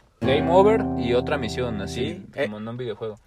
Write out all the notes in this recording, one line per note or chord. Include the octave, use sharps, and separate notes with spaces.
E2 C3 C4 C#5